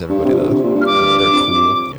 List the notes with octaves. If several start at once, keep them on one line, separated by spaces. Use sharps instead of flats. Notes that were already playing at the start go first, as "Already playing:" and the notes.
G2
C3
F3
D3
C3
A#2
G2
F6
D6
F2
F2